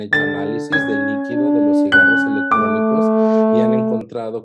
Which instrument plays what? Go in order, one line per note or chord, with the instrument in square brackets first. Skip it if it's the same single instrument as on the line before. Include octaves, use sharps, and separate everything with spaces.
[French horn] D3 [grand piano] A6
[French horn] C#4 [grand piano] G#6
[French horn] D4
[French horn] C#4 [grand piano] F#6
[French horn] A3 [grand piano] D6